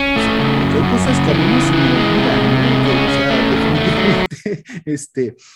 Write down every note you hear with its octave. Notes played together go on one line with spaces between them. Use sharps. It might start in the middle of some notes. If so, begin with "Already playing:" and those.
Already playing: C#4
A3
C#3
F#2
F#2
C#3
E3
C#3
E3
G#3
C3
C3
G#3
C#4
C#4
A3
E2
A3
F#3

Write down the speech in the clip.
Dice, porque hay cosas que a mí no se me olvidan, ¿no? Que, o sea, definitivamente, este,